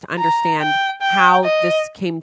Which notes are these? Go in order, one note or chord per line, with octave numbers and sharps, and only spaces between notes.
A#5
G5
G5
D#5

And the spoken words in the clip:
to understand how this came